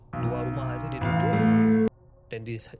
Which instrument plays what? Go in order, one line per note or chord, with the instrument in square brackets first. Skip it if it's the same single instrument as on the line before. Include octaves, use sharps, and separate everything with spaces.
[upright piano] B1
A1 F5
[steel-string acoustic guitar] A3